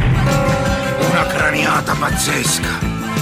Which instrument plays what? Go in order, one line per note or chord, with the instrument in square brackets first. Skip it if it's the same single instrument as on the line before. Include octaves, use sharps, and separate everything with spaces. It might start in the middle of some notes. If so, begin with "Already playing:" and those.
[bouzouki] C4 C#4